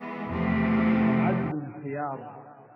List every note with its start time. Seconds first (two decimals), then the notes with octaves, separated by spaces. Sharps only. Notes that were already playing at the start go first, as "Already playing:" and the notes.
Already playing: E3 G#3 B3
0.29 E2 C3 F3 A3